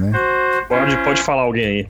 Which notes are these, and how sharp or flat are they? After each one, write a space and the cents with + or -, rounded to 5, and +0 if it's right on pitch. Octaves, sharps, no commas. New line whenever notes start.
F#4 +0 C5 +10
C#4 +0 F4 -45 C5 +0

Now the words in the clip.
né? Pode, pode falar alguém aí.